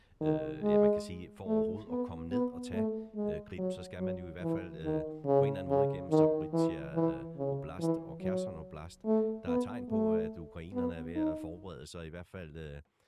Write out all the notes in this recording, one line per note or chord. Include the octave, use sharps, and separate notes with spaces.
D#3
G#3
A3
B3
B3
A3
G#3
F#3
F#3
E3
D#3
C#3
C#3
D#3
E3
E3
C#3
E3
F#3
A3
B3
A3
B3
D#4